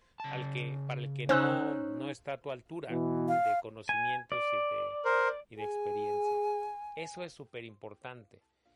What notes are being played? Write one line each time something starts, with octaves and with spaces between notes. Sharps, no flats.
C#3 A5
C#4 D#4 C5 E6 F#6
B2 E3
F5
G#5
D5
A#4 C5
G#4 G#5